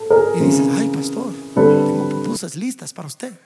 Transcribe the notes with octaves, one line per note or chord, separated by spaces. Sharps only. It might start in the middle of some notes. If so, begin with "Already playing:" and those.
Already playing: A4
G#4 A#4
C#3 E3 G#3 C4
D3 G3 C4 A4 B4